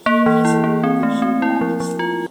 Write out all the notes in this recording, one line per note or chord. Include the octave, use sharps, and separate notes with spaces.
A#3
E3
E4
A#3
C4
A3
C4
E4
F3
F3
F4